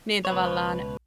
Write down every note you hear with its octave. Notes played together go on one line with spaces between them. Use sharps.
C#5
C#2 B2 B4